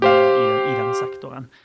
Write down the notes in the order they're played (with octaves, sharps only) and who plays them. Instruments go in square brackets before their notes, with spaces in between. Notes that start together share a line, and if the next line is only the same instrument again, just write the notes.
[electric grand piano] G4 C5 F5